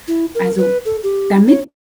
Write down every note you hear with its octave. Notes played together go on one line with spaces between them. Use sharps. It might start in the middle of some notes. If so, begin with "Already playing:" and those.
E4
A#4
B4
A4
G4
C#5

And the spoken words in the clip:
Also damit